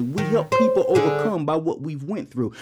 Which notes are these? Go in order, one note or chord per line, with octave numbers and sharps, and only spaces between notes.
D#3
C5
D3 G#4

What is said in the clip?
We help people overcome by what we've went through.